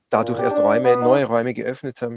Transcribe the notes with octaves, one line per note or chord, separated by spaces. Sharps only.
A#2
G4
D4
B3
D#4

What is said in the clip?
dadurch erst Räume, neue Räume geöffnet haben.